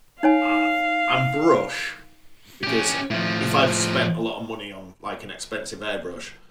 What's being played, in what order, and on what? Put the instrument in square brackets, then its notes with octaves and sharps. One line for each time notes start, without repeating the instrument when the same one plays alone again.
[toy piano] D#4 C#5 G#5 [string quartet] F5
[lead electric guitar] C#4 G4
A2 F3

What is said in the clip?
I, I'm brush because if I've spent a lot of money on like an expensive airbrush,